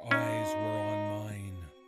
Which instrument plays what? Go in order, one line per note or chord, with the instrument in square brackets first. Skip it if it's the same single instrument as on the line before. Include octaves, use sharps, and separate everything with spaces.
[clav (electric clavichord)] C#4 [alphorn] D#4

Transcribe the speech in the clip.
eyes were on mine,